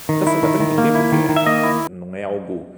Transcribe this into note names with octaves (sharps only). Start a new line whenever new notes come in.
D#3
E4
D#3
D#3
A#3
E4
D#3
D#3
E5
A#3 D#5
E4